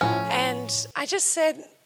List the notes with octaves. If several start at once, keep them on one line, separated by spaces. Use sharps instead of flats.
A2 F3 C#4